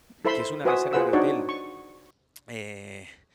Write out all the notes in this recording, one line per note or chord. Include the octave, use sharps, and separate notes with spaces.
E4 A4 C5 E5 B5 C6
F#4 B4 C5 E5 G#5 D#6
F4 G#4 B4 C5 F#5 E6
D4 D#4 F#4 C#5 D5
C#6